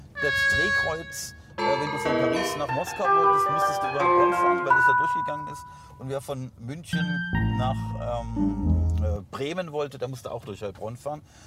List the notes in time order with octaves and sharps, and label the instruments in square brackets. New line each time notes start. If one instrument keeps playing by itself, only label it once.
[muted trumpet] C#5
[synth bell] G#3 F4 A4 A5 B5
A#4
B3 E4 G#4 A#4 B4 D#5
G4 F5 B5 D7
[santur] A5
G#5
G4
B4
D5
G5
G#5
F3
C5
F4
[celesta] B5 F#6
[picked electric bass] F3 [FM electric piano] G6
[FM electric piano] A1 A#5
[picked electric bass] G3 D4
E2 E3 G#3